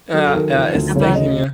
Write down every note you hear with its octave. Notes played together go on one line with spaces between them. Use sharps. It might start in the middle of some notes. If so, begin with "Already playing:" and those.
F#3 A4
A4
D#3 A#4
F3
D2
C#3 C#5
C#3 D#5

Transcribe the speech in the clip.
Ja, ja, es denke ich mir.